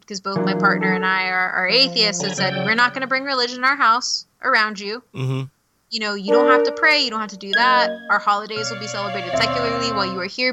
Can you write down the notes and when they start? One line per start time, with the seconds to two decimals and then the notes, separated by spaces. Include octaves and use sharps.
0.36 A#2 E3 F#3 D4
0.81 A4
1.69 F3
2.20 D3 F#3 G#5 A#5 B5 G#6
2.38 C#3 F#3 D5 G5 E6 G6
6.28 D4 A#4
7.53 F#2 A#3 D#5 G#6
8.56 B2 C#5 D5 F5 F6
9.33 D#2 B2 C4 E5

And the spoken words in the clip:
because both my partner and I are, are atheists and said we're not going to bring religion in our house around you. Mm-hmm. You know, you don't have to pray. You don't have to do that. Our holidays will be celebrated secularly while you are here